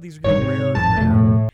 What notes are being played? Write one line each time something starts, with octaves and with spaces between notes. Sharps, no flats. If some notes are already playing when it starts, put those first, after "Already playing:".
G#1 G2 D#3 C#5
G#2 C3
G#1 F2 G#2 A5
F2 B2 A3
A2